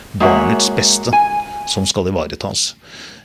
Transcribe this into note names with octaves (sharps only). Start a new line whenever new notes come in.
G#3 A#3 F#4 C#5 E5
G#5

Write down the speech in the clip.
barnets beste som skal ivaretas.